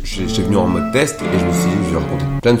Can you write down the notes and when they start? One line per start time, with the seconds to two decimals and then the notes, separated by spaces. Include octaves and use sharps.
0.13 A2
0.68 E5
1.18 F2 D3 G#3 D4 D#4 F4
1.52 F#3 C#4 F#4
1.91 C#3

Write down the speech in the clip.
j'étais venu en mode test et je me suis dit je vais raconter plein de